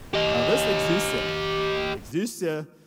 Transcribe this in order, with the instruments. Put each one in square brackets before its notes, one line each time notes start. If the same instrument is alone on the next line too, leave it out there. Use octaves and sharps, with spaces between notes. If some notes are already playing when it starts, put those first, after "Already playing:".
[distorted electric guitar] G4 D#5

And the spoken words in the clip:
Now, this exousia, exousia